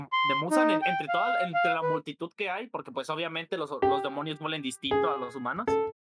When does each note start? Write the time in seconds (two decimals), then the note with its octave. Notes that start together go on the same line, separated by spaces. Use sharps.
0.13 C6
0.51 D#4
0.82 G5
1.08 F5
1.54 F5
1.82 B4
3.82 G4
4.91 G#4
5.67 A4